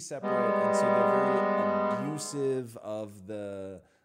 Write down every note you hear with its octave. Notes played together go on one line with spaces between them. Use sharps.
G3 G#3 B3